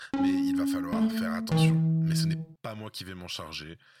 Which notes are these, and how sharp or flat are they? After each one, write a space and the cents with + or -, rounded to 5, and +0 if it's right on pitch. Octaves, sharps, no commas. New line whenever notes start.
C#4 +0
A3 +30
E3 -35